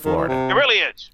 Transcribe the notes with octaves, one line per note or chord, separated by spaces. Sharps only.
D#3
E3
C3